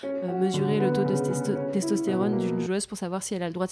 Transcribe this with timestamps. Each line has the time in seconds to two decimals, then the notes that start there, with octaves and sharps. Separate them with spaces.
0.03 C#4
0.28 F#4
0.54 D3
0.80 B3
1.05 C#3
1.30 C#3
1.55 C#4
1.82 E4
2.07 B2
2.32 A#3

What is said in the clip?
mesurer le taux de testostérone d'une joueuse pour savoir si elle a le droit de